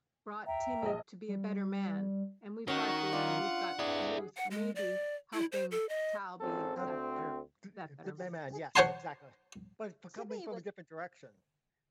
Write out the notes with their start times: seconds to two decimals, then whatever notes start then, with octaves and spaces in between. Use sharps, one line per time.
0.47 E5 G5 A#5
0.82 A#1 G#4 D#5
1.28 G3
2.68 D#3 C#4 D#4 F#4 F#5
3.13 D4 F4
3.79 G2 E4 G#4 D5
4.37 F#5
4.51 G#3
4.75 D5
5.34 E4
5.52 C5
5.71 A4
5.89 D#5
6.41 G#1 C4 C#4 A4
6.77 D2 C4
8.76 C5 C#5 F#5 G#5 A5 C6